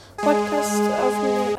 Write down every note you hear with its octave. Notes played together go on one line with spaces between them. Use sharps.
G#3 G#4